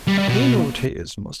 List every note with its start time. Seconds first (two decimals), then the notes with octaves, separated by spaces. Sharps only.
0.07 G3
0.18 G3
0.28 B2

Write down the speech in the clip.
Henotheismus.